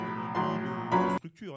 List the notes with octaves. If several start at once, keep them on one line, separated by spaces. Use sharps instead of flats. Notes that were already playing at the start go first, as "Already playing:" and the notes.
Already playing: A#1 A2 F#3 B5
A#1 A2 F#3 C6
B1 A#2 F#3 A#3 C#4 B5